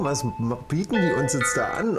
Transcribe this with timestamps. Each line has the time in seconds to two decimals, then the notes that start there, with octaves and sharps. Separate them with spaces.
0.05 A5
0.93 B4 C5 A5 F#6 A6 B6
1.41 D#6 F6 F#6 A6 B6 C#7